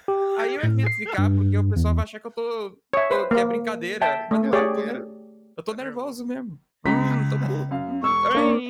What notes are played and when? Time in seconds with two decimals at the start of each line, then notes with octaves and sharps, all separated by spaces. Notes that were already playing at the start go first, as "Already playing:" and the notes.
0.08 G4
0.63 A2
0.86 C7
1.18 G2
1.76 E2
2.93 C#5 E5
3.11 B4 C5
3.31 A#3
4.02 E5 G5 A5
4.31 A3
4.53 G4 G#4 C#5 D5
6.85 C#2 C#3 A#5 B6
7.71 F#2 F5
8.03 E1 C#6 E6
8.35 A#3 D4 A#4 C#5 D5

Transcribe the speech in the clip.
Aí eu evito ficar, porque o pessoal vai achar que eu tô, tô que é brincadeira. Mas não é, eu tô, ner eu tô nervoso mesmo. Hum, tô puto. Hum,